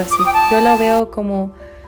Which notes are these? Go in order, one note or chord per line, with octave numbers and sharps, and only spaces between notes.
D6
D#6
G5
A5